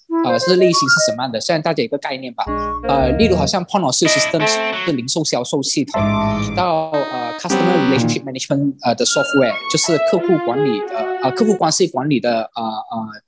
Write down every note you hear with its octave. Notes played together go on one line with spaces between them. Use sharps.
E4
C5
C5
D#5
C#6
F6
D#5
A#1 G#3 D4 C#6
A#3 C5
C#2 D3 D#5
E2 A#2 E3 F#3 B3
D4 E4 D#5
A3 C4
F#3
A1 G#2 E5 A5 C6 D6
D#4
F#3 G3 B3 C4 G4
A#2 D#3
F6
C#6
E5
F4
G#4
F#4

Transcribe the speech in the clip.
啊，是类型是什么样的，先让大家一个概念吧。呃，例如好像 Point of Sale Systems。是零售销售系统，到呃 customer relationship management 呃的 software，就是客户管理呃呃客户关系管理的呃呃